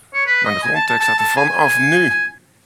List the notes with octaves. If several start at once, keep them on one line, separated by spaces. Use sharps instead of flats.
C#5
B4
D#5
G#5
A5
A5
A5
A5
G#5
G#5
G#5
G#5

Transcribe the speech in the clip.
Maar in de grondtekst staat er vanaf nu.